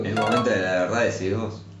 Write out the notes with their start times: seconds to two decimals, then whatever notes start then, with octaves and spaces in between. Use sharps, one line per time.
0.17 F5
0.22 C#6
0.27 F5
0.32 E5
0.37 C#6